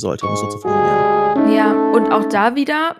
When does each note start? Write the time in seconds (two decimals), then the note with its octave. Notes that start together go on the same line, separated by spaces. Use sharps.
0.22 G#2 C#6
0.65 D2 G3 G#3 F#4 G#4
1.36 A3 C#4 D#4
1.65 A4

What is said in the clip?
sollte, um es so zu formulieren. Ja, und auch da wieder,